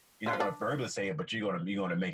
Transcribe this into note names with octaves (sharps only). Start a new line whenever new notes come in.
D3
F3
D4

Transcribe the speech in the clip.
you're not going to verbally say it, but you're going to you're going to make